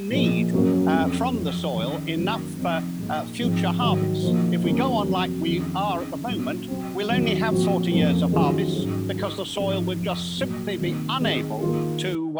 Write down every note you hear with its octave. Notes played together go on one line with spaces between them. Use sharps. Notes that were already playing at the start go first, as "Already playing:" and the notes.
A#2 F3 G#3
F#2 C#3 F#3 A#3 C#4
F2 C#3 F#3 C4
F#2 C#3 F3 G#3
D#3 G#3 C#4
F#2 D#3 A#3 C#4 F#4
C3 F3 C4 D#4
A#2 G#3 D#4
G#2 F3 G#3 C4
G#2 D#3 F#3
A#2 F3 A#3 D#4 F#4
F2 D#3 F#3 A#3 C#4
F2 C3 F#3 C4
F2 D#3 G#3 C#4
C#3 G#3 C4 D#4
A#2 F#3 C#4
C3 F#3 C4
F2 D#3 F#3
A#2 F3 C4 F#4
F2 C#3 F3 A#3
D#3 F#3 C#4 F4 G#4
G#2 F#3 C#4 G#4
C#3 G#3 D#4 G#4
G#2 F3 C4 D#4 G#4
F2 C3 F3
A#2 F#3 A#3
C3 D#3 A#3
D#3 G#3 C4
D#3 A#3 F4 G#4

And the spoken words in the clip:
need uh, from the soil, enough for uh, future harvests. If we go on like we are at the moment, we'll only have 40 years of harvests because the soil would just simply be unable to